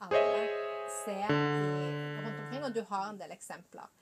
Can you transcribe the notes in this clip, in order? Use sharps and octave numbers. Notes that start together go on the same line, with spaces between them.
G#4 C5 C#5 D#5 E5
D3